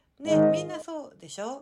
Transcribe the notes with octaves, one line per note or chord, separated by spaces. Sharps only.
G#2 D#3 D#5